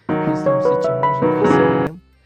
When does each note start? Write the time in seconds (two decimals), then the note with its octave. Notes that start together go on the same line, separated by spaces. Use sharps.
0.09 D#3 F#3 D#4
0.28 D#4
0.46 C#5
0.65 B4
0.84 E5
1.03 B5
1.22 D#3 F#3 B4
1.41 F#3 G#4
1.50 C#3 E3
1.60 B4